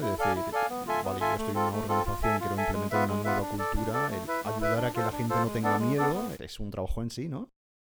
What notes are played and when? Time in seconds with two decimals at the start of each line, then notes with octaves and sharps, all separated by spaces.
0.02 E4
0.18 A4 D5 F5 G#5
0.36 E4
0.52 A4 D5 F5 G#5
0.69 B3
0.87 F4 A4 E5 G#5
1.04 B3
1.20 F4 A4 E5 G#5
1.38 A3
1.54 C4 F4 A4
1.72 A3
1.88 C4 F4 A4
2.06 F4
2.23 A4 E5 G#5
2.40 F4
2.57 A4 E5 G#5
2.73 G#3
2.91 B3 F4 B4 E5
3.08 G#3
3.24 B3 F4 B4 E5
3.41 D4
3.59 A4 D5
3.76 D4
3.94 A4 D5
4.10 A3
4.27 E4 B4 E5
4.44 A3
4.61 E4 B4 E5
4.77 D4
4.94 F4 A4 C5
5.12 D4
5.30 F4 A4 C5
5.46 G#3
5.63 B3 D4 A4 D5
5.79 G#3
5.98 B3 D4 A4 D5
6.14 B3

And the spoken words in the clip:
es decir, vale, yo estoy en una organización, quiero implementar una nueva cultura, el ayudar a que la gente no tenga miedo es un trabajo en sí, ¿no?